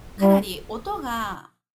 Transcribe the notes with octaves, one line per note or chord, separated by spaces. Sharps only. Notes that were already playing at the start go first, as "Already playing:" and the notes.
G3